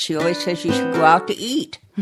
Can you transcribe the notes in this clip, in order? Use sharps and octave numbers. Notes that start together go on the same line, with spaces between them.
D4 B4
B3 C4 C5
F#4 A4 A#4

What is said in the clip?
She always says you should go out to eat